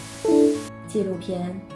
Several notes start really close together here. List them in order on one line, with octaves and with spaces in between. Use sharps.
A4 E4 D4